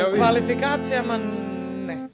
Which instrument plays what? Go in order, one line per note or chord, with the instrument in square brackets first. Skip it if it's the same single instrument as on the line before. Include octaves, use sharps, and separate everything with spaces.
[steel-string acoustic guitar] F#2 C3 G#5 [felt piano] F3 F4 [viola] A3 [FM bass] C4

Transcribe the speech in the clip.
evo U vidi, kvalifikacijama ne.